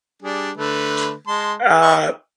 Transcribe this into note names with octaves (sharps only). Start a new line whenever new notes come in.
G3 D4 G#4
D3 A3 B4
G#3 A5 C6
G#4
D#5 B5 C#6